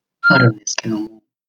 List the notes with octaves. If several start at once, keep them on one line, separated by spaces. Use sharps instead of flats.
F6